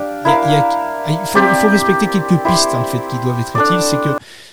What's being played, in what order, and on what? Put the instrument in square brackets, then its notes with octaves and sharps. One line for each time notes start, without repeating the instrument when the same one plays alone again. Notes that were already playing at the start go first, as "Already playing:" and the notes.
Already playing: [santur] D4 G4 D5 F5
E4 A#4 F5
C4 G4 D5
E4 G4 C5
D4 A4 D5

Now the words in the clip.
il faut il faut respecter quelques pistes en fait qui doivent être utiles. C'est que